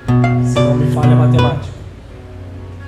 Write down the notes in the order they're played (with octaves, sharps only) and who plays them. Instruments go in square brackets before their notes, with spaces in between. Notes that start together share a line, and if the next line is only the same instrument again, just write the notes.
[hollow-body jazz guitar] B2
F5
B2 D5
B2
B4